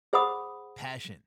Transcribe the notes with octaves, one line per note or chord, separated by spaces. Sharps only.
G#4 C5 F#5 B5 D#6